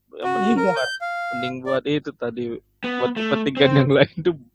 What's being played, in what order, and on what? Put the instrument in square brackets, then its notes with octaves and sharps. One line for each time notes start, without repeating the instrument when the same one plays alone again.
[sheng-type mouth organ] F#4
A#4
G6
F5
D5
[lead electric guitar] B3
A3
C4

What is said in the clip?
yang mending Iya. buat mending buat itu tadi buat kepentingan yang lain tuh